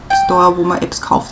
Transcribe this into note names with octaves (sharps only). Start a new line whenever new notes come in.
G5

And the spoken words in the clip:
Store, wo man Apps kauft.